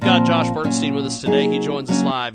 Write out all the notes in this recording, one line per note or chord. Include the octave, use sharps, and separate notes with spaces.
A#2 F3 C4
A#2 F#3 C#4
F#3 A#3 D#4 G#4
C#3 F#3 A#3 C#4